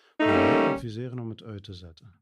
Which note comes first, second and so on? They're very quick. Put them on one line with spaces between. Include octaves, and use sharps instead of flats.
D#4 A3 G3 A#3 C#4